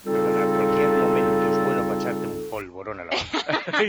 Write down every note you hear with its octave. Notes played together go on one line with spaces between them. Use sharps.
C#3 G3 C4 D#4 F4 A4